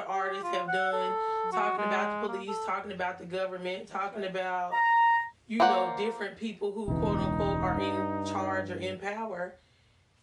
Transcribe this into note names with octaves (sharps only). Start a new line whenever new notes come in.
G4
F4
F#5
A4
F#4
G#3
A#3
A4
A#5
A#3 F4 C5 D5 F#5
E1 C#2 E3 D#4
G2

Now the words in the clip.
artists have done, mm-hmm. talking about the police, talking about the government, talking right. about, you know, different people who quote unquote are in charge or in power.